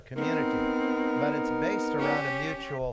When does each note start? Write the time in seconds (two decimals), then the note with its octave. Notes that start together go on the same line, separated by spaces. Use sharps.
0.16 B3 C4 D#4 A#4
1.99 C#4 G4